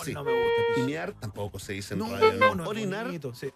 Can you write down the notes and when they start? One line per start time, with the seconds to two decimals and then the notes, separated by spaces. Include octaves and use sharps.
0.25 A#4
2.21 A4
2.41 C5